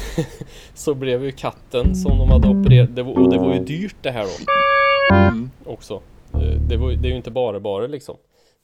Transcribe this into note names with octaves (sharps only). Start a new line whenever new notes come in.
F#3
F#1
D2 A#2
G3
B2
F#2 C4 F#4
C#5 D6
F#2 G3 F4
D1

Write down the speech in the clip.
så blev ju katten som de hade opererat, det var, och det var ju dyrt det här då Mm. också. Eh, Det, var, det är ju inte bara bara liksom.